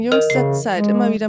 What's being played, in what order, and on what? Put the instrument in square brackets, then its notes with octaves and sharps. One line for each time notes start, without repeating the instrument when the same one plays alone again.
[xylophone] A#4 D#5 F6
[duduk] C#3 [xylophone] C7
[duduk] G#3